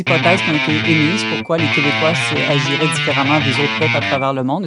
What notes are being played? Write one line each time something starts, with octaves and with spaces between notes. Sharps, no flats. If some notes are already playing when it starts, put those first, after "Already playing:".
C3
A#2
A2
C3
A2
A2
A2
A#2
A2
C3
A#2
C3
D3
E3
E3
D3
C3
A#2
A2
A#2
A2
A#2
G2